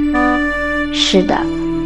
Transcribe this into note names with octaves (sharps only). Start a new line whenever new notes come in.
B3 D5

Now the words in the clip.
是的，